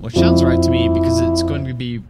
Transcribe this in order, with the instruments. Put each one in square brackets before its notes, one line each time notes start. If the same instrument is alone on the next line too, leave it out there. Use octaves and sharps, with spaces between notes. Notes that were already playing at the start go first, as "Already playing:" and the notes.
[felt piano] F2 [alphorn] E4